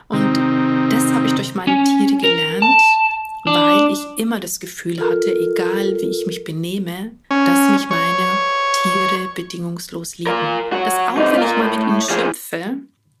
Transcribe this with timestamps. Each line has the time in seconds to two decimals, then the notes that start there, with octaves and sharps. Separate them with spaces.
0.13 C3 D#3 C4 D#4
1.67 C#4
2.24 A#4
2.62 A5
3.47 D4
4.98 F4 A4 A#4
7.31 C#4
7.91 C#5
10.27 F4 A#4
10.72 F#3 F#4
11.17 C3 D#4
11.37 F4 A#4
11.61 A2
12.10 F3 G#4